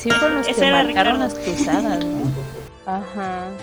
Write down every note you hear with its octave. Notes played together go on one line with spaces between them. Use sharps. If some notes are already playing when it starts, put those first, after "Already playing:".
A#3 A#4
D4